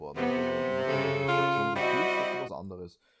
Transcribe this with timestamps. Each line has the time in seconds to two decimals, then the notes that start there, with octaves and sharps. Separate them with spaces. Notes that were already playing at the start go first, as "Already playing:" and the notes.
0.16 C3 B3
0.84 C#3 A4
1.29 F4
1.76 G3 C4 E4 F#4 D#5